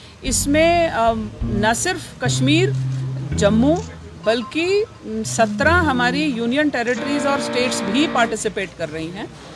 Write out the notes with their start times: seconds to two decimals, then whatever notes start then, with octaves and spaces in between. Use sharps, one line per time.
0.25 F1 F#2
1.07 A2
1.41 A#2
2.25 C3
3.32 E2
5.25 B2
5.38 G#3
5.63 F2
5.82 F3
6.97 A#3 D4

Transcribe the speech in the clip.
اس میں نہ صرف کشمیر، جموں، بلکہ سترہ ہماری یونین ٹیریٹریز اور سٹیٹس بھی پارٹیسپیٹ کر رہی ہیں۔